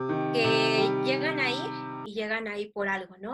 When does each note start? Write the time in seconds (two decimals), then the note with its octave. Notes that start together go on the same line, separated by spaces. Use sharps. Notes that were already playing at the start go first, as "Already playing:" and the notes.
Already playing: C3
0.09 D#3
0.44 C3
0.78 G3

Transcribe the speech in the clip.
que llegan ahí y llegan ahí por algo, ¿no?